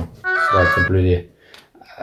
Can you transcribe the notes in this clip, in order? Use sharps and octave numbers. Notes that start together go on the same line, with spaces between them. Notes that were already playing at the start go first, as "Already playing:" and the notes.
F#4
E5
D5
C#5
C#5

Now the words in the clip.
das war jetzt ein blöde